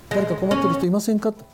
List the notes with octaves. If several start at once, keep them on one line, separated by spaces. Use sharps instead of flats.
G#3
C#4